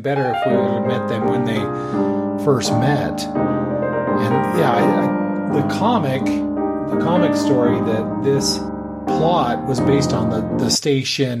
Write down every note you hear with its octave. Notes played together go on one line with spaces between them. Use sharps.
G#5
G5
F5
D#5
G#2 G3 C4 A#4 D5
G#4 C5
C2 A#2 G3 D4 G4 A#4
F4 G#4
G#2 G3 D4
D#2 D#3 G#3 D4
F1 F2 D3 G#3 D#4 G4
D5
C5
A#4 D5
G#2 G3 A#3 D4 G#4 C5
G4 A#4
F4 G#4
C5
G1 G2 F3 G#3 D4 G4 A#4
G#1 G2 D#3 G#3
D2 D3 G#3 D4
D#4 G4
G#2 G3 A#3 D#4
D4
D4
A#1 G#2 G3 D#4
D#4
D2 D3 G3 D4
D#2 D#3 G3 C4
F1 F2 D3 G3 D#4
D#2 D3 F3 A#3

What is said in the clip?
better if we would have met them when they first met? And yeah, I, I, the comic, the comic story that this plot was based on the the station